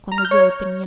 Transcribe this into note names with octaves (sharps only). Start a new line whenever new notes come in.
A#5
F6
G6
C#5